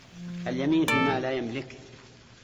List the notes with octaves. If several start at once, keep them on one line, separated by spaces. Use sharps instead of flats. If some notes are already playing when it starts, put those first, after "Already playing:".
F3
A#2 F3 A4 D5